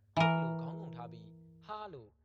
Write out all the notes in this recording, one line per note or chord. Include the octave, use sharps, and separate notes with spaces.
E3 A#4